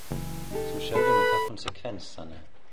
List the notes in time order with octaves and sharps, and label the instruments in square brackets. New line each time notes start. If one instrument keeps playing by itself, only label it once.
[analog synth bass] F#1 [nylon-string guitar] E3
[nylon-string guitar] D#4 G4 A4
[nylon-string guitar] A4 [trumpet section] B4 [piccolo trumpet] B5